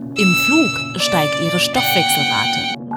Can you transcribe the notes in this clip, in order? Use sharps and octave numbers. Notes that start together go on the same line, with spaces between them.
E6
D5
F#5 G5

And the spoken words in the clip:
Im Flug steigt ihre Stoffwechselrate.